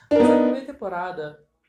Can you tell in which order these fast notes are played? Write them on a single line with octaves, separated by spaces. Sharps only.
D4 A#4 B3 D#4